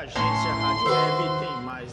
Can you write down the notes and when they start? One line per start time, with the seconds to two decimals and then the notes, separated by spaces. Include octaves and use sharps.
0.15 F#1 A2 C#4 A#5 C6
0.50 D1 G#1
0.86 D#3 F#4 B4 C5 E5